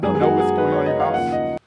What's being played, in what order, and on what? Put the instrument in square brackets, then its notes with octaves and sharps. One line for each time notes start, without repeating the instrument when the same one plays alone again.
[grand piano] F#2 D#3 G#3 B3 G#4
G#4
F#4
G#4
B4
C#5
D#5
F5
D#2 C#3 F3 A#3 F#5
D#5